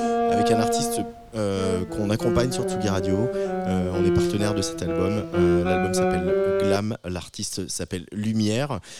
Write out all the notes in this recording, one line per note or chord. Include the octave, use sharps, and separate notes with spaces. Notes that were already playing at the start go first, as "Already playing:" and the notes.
Already playing: A#3
A3
E3
F3
F#3
G3
F#3
G3
G3
F#3
F3
E3
E3
F3
F#3
F#3
G3